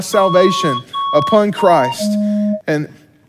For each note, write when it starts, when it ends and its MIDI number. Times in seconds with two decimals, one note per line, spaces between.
0.12 0.77 85
0.93 1.33 85
1.57 1.91 82
2.00 2.52 56